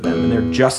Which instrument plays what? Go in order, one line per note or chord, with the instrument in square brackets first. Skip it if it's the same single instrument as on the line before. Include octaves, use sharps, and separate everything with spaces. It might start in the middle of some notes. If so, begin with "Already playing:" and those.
[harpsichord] E2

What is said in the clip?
them and they're just